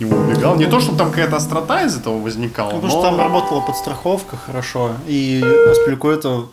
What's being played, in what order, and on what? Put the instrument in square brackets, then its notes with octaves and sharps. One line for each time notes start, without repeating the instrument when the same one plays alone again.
[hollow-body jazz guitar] D3 D#3 G#3 B3
[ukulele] D4 G4 B4
[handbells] A#4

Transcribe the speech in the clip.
него убегал. Не ну, то, чтобы там какая-то острота из этого возникала, ну, Потому но... что там работала подстраховка хорошо, и Аспиликуэта